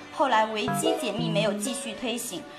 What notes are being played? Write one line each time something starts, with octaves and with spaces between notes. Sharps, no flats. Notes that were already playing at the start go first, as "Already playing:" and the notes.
D3 G3 F5 B5 E6 G#6
G4 A4 B4 E5 F#5
D#5
E3
G#3
C#5